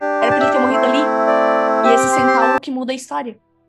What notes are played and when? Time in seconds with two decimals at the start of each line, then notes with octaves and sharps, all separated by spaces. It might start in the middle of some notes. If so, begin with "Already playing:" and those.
Already playing: D4 G4
0.21 C6
0.31 A5
0.40 E5
0.55 C5
0.69 A3 C4 E4
1.27 D5
1.84 C4 G4 E5
1.98 G5
2.12 C6
2.27 C6
2.41 A5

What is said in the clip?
era para ele ter morrido ali. E esse centauro que muda a história